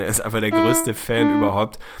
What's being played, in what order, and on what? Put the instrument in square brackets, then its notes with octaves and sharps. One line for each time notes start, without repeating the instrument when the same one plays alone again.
[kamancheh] E4
D4